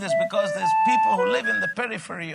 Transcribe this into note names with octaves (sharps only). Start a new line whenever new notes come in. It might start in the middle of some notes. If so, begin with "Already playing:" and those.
E5
D5
A5
B4
G#6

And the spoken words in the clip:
this because there's people who live in the periphery